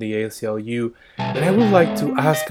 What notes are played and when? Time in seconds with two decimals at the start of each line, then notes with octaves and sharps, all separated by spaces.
1.19 B2 G3 E5 G#5 A5
1.34 D#3 G4 B4 C5
1.57 B2 D#4 A#4 C5 G5
1.82 G#3 B3 A4 C#5 E5
2.07 C4
2.33 D#5 G5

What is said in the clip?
the ACLU, and I would like to ask